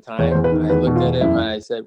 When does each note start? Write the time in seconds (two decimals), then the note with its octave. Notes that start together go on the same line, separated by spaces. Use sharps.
0.19 E2 C#5
0.31 C5
0.35 E2
0.44 B4
0.52 D#3
0.70 E2 B4
0.87 B2
0.96 F4
1.04 E2
1.21 F#2 E4